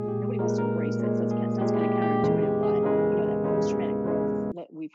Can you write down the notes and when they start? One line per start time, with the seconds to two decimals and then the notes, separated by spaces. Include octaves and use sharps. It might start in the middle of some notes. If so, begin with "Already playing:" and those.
Already playing: A#2 G#3 G#4
0.08 G4
0.39 A#2 G#3 A#4
0.49 B4
0.58 A#4
1.00 A#2 G#3
1.31 G#4
1.61 A#2 G#3 G4
1.75 E4
1.81 G4
2.02 G4
2.22 E2 C#3 E3 G#3
2.43 G4
2.63 G#4
2.83 E2 C#3 E3 G#3 A#4
3.44 E2 C#3 E3 G#3
4.04 E2 C#3 E3 G#3 B4